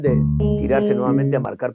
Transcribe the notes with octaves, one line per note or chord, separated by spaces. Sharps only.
D2
G#3
G#3
C#3